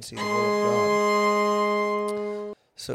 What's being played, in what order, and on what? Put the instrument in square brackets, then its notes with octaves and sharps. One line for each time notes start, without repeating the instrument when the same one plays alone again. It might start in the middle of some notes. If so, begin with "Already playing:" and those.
[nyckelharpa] G#3 [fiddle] C6